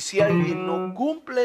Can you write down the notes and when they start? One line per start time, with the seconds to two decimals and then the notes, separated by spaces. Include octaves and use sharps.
0.20 E3
0.30 F3
0.40 D#3
0.50 F#3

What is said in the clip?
si alguien no cumple